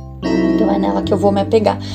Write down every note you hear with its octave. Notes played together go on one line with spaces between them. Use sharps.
F#3 C4 D#4 E4 A4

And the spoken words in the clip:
Então é nela que eu vou me apegar.